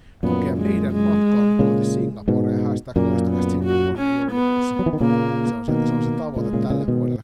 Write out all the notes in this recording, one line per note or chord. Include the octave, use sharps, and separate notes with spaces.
F#2 A#2 B3
G#3
G#3
A#2 C#3
G#2 B2
F#2 A#2 A#3
B3
F#4
C#4
B3
F#3
E3
D#3
A#2 C#3 A#3
B2 D#3 A#3
A#2 C#3 G#3
A#2 C#3
A#2 C#3
B2 D#3